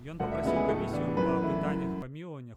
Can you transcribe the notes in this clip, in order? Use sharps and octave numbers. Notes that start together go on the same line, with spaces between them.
D2 F#5
E5
C#3 G#3 B3 E4 E5
G#4
A2 A4
E3 B3 D4
F#2 B4
E3 A3 E4
F#2